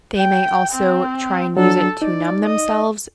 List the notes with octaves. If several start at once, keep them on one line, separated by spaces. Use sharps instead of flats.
G5
C4
F#3 D4 A4
D#4 D5
D#5